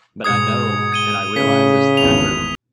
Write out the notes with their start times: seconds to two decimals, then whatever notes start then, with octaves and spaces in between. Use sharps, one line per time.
0.24 G#2 B2 D#6 G#6 C#7
0.92 G#6 D#7 G7
1.36 A2 C#3 B6
1.97 G#1 E2 F7